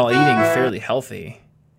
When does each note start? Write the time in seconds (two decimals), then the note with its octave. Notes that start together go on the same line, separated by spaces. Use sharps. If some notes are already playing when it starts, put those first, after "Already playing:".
0.10 A2 F#4
0.36 E3 E4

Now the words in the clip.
while eating fairly healthy,